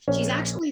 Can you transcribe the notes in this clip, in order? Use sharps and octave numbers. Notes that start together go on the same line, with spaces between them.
A#1 C#4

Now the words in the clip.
She's actually